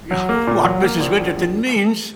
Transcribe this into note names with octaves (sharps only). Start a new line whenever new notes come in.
F#3
A#3
A#2
F#3
A#3
A#1
A#1
A#1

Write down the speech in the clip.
What Mrs. Winterton means.